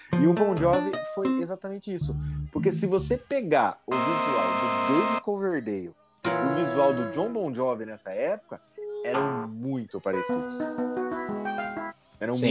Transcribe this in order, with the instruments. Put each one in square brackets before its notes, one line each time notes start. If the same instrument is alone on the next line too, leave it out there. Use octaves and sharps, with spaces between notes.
[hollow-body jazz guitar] F3
A3
C#2
D4
D#5
C4
[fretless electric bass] C#2 D3
D#3 E3 A3
D2
[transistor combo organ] A#3 C4 C5 D#5 E5
[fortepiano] A#2 E3 [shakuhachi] E4 [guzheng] F4 A#4 F#5 [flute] C#5
[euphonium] G#4
[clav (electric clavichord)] A2 D3 F3
[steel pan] B4
B3
D#4
B3
F#4
E4
G#3
G5
F5
E4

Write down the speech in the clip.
E o Bon Jovi foi exatamente isso. Porque se você pegar o visual do Dave Coverdale e o visual do John Bon Jovi nessa época, eram muito parecidos. Eram Sim.